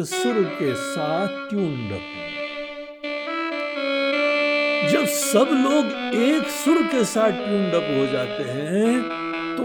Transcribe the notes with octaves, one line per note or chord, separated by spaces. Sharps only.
F#4
E4
C#4
D4
C#4
D4
D4
E4
D4
C#4
D4
C#4
B3
C#4
B3
B3
C#4
C#4
D4
E4
D4
B3
G#3
E3
E3
E3